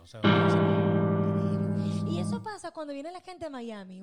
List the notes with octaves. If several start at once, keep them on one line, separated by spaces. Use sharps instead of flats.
G#2 E3 G3